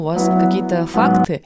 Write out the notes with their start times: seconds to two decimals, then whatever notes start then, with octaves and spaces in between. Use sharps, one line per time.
0.15 F#3 B3 E4 B4
0.94 G#2 F#3 B3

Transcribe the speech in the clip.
У вас какие-то факты?